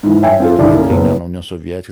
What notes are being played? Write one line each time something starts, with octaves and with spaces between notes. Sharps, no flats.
G#2 E3
C#5 E5 G5 G#5
C4 F4 A4
C2 G2 D3 D#3 G3 D5
A#3 C#4 A#4
F#1 B3